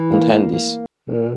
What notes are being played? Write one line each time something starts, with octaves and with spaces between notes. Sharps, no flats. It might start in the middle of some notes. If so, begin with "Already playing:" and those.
Already playing: E3
A#3
A#3
A#3